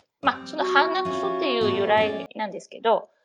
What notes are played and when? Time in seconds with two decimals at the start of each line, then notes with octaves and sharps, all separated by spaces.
0.23 G3 C4
0.60 F#4
1.05 C#4 E4 F4
1.61 A2 A3 B3
1.97 C#4 D5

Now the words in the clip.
まあ、その鼻くそっていう由来なんですけど、